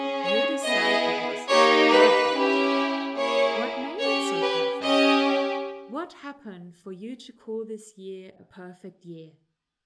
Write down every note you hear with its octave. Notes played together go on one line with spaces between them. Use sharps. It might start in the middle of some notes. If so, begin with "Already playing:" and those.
Already playing: C#4 G#4
C#5
B3 E4 G#4 D#5
A#3 D#4 G4 C#5
B4
C#4 E4 G4
A#3 E4 G#4 C#5
C#4 G4 C#5
B4
C#4 G4 D#5